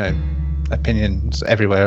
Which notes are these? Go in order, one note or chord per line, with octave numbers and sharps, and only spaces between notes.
C#2 D#3 E3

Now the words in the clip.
know, opinions everywhere